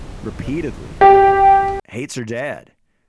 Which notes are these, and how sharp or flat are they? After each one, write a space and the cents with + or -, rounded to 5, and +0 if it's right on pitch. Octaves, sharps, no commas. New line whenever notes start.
G4 -5